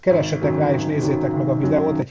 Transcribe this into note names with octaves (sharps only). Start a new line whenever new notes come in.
G#1
F#2 D#3 F#3
G#1
F#2 D#3 F#3
G#1
F#2 D#3 F#3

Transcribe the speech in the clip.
keressetek rá és nézzétek meg a videót, egy